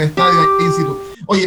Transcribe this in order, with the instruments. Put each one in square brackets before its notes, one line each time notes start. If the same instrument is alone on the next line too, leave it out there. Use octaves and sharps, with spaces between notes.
[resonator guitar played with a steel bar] G4